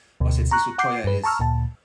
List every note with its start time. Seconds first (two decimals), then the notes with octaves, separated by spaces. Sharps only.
0.20 D2 B2
0.51 A#5 C#6 F#6
0.78 F#5 D6 G6 C7
1.04 G2 B4
1.24 A5 A#5 C#6 E6 F6
1.39 D2 A#2 A5